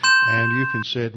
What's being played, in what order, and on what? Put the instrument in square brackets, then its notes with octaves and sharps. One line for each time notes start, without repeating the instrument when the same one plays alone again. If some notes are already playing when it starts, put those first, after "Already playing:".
[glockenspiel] C6 G6 E7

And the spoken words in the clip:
and you can sit.